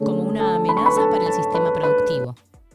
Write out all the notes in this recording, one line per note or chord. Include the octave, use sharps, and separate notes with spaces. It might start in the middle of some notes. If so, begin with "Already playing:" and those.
Already playing: D3 A3 C#4 G#4
A4 A5
B5
C#6
B4 B5
A4 A5
A4 A5
B4
B4